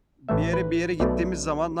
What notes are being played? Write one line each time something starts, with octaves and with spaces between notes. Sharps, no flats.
A1 A2 E3 A3 E5
B4
B1 B2 A3 D5